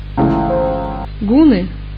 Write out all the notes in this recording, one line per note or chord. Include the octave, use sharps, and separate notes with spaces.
C#2 C#3 E3 A3
C5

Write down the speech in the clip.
Гуны